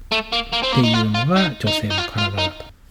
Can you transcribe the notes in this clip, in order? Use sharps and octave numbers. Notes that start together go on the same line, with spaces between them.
A3
A#3
A#3
C4
A#3
D#4
F4
F4
D#4
D#4
D#4
F4
F4
D#4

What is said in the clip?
っていうのが女性の体だと。